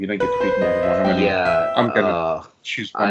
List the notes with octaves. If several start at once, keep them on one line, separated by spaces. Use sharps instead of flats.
B4
C5
D#5
E5
G5
E5